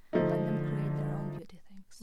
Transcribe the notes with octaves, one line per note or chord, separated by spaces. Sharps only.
D3 F3 A3 D#4